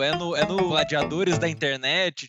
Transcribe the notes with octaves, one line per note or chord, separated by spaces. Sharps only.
F4
G#3
F#3
E5
E2
A2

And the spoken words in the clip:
É no, é no gladiadores da internet?